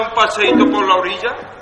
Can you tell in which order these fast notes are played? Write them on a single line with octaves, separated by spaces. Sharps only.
F#4 B4 D#4 B3 C#4